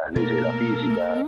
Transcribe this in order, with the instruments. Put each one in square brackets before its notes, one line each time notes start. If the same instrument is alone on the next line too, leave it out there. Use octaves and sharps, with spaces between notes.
[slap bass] B2 A3 [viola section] A#3 A4 A#4